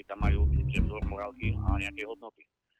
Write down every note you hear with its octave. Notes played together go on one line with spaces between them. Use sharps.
D#1 C#2
C3
F#3 E4
C4
C#2 G#2
D4